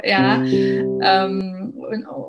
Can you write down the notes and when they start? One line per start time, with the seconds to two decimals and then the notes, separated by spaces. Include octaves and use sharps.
0.18 C3
0.52 G3